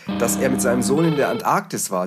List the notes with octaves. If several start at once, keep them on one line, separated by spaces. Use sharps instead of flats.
G3 D#4
A4 A#4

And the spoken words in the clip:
dass er mit seinem Sohn in der Antarktis war.